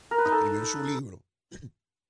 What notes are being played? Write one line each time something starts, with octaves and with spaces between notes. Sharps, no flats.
A#4
B4
D#4
A4